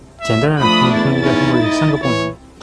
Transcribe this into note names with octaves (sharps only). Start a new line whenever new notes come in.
E5
F3 A3 D4 B5 D#6
E2 E4 A6
C#4 D#4
D#5
E3 C#5